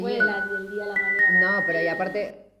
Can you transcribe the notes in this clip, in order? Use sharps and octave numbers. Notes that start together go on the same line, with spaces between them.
F#6
B6
A#6